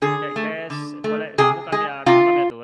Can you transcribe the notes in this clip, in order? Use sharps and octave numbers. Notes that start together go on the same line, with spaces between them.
D3 G#4
A3
D3
A3
C3 G#4
G#3 G#4
C3 F4